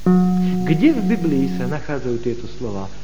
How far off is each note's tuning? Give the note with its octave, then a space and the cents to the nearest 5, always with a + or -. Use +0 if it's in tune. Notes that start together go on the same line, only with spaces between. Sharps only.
F#3 -30